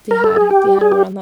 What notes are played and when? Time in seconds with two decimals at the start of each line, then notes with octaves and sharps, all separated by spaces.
0.11 A#4
0.24 A4
0.36 G#4
0.51 G4
0.81 G#4
0.92 G4